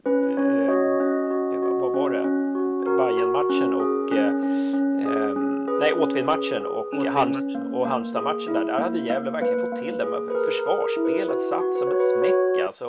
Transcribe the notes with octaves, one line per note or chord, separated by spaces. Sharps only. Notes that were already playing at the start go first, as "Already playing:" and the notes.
C#4 B4
C#4 C#5
C#5
F#4 D#5
C#4 D#5
F#4
F#4
C#4
C#4
F#4
F#4 A#4
F#4
C#4
G#4
C#4
C#4
C#4
G#4
C#4
G#4 B4
C#4
G#4
G#4
C#4
C#4
A#3
A#3
G#4
E4
A#3
A#3
A#3 B4
A#3
G#4
B4
G#4 A#4
A#4
G#4
A#4
E4
B4
F#4 B4
F#4
B4
F#4 C#5
B4
F#4 C#5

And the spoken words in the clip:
eh, vad var det, Bayern-matchen och eh, Um, nej, Åtvid-matchen och, Halms och Halmstad-matchen där, där hade Gävle verkligen fått till det. Försvarsspelet satt som ett smäck alltså